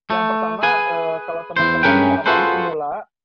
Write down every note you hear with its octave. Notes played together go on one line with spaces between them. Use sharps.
A3
G#4 B4 G#5
E2 C#3 E4 C5
G2 C#4 G#4 A#4 B4 G5
F4 F#4 G#4 A4 B4 C5